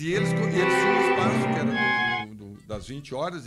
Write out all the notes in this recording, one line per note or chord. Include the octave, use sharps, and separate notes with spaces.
C3 E3 G3
C4 F#4 G4 B4 G5 A5
A2 C3 D#3 G3 A#3 D4
F#5 G#5 C6 G#6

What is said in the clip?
E eles, e eles tinham um espaço que era do, do- do- das 20 horas